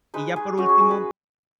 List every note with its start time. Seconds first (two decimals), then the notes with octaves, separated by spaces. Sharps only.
0.14 G#3 D#4 B4
0.36 G#4
0.58 G#3 C#4 F#4
0.69 G#4
0.80 G#4
0.91 B4